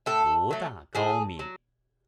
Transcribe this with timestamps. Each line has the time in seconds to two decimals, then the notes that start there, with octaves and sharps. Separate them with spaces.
0.06 A2 A4
0.51 F#3 A3
0.95 A2 G#4
1.39 F#3